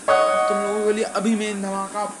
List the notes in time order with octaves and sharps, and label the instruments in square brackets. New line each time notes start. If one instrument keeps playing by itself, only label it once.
[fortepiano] C#5 D#5 F#5